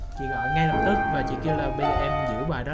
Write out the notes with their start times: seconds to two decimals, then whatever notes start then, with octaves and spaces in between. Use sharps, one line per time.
0.18 G5
0.72 C#2 A2 G#3
1.46 D#4 G#5
1.81 D#5 F5 F#5 A5